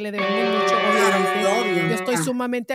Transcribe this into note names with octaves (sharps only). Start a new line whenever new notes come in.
F#4 G4 C#5 D5